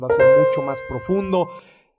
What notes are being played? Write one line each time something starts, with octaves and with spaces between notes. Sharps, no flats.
A#4
C5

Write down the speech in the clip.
va a ser mucho más profundo,